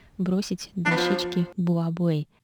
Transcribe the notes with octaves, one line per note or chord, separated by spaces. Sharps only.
D4
B3
F3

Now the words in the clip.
бросить дощечки буабуэй.